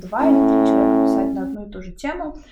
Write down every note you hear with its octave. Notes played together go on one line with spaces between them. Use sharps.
A2 C#4